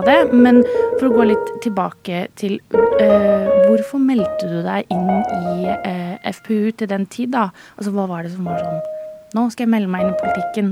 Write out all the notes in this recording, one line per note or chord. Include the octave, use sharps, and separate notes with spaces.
C#5
B4
B4
B4
A#4
B4
A#4
G#4
A#4
A#4
C#5
D#5
D#5
C#5
D#5
F#5
F#5
F5
D#5
F5
F5
D#5
D#5
F5